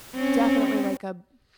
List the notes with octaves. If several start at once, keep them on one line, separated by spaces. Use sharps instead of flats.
C4 C#4